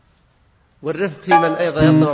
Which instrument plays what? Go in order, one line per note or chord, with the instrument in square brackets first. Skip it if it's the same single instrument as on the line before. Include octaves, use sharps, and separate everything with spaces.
[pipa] D5 G#5
[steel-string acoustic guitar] C3 D#3 D#4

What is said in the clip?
والرفق في من أيضا يطمع